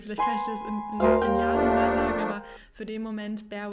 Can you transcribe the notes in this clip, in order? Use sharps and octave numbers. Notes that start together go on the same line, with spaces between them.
B4 G#5 C6
D2 A#4 C5 F5
D#2 G5
F3 A3 D4